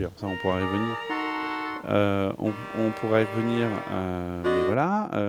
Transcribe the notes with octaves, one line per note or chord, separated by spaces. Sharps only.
A#4 A#5
G#4 D5
D#4 F#4 A4 F#5 C6
D#3 G3
D3 D4 F#4 D#5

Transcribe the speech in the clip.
Alors ça, on pourra y revenir. Euh, on, pourra y revenir, mais voilà,